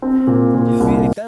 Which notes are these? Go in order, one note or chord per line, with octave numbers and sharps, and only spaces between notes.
C4
A#2
A#2
C2